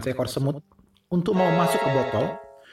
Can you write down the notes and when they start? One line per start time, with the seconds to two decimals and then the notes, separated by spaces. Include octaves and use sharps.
1.35 G#4 A4 C#5 E5 F5 A#5